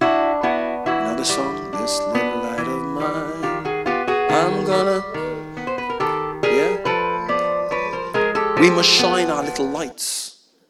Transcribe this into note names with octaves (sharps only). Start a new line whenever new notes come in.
D4 E4 F#4
B3 E4 F#4
E3 E4 F#4
G3
D4
B3
E3
G3
D#3 F4 G4
F#4 G#4
B3 F4 G4
F#4 G#4
D#3
G3
D#3
B3
C5
B4
A#4
D#3 G4 A4
G3 G#4 A#4
F3 A4 B4
B3 C5 D5
F3 B4 C#5
A#4 C5
G#3 G#4 A#4
G4 A4
F3
B3
F3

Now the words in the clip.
We know the song, This Little Light of Mine. I'm gonna. Yeah? We must shine our little lights